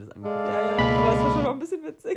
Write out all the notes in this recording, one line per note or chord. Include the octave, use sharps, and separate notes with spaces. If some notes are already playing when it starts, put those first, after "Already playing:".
G#3 A4 D5 F5
C#2 B2 A#3 B5